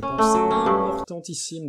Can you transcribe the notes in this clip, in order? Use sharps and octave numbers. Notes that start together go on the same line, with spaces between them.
C#4
A3
F#3
C#4
G2